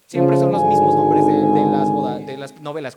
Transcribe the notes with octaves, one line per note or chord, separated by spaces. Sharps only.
C#3 F3
G#1 D3 G#5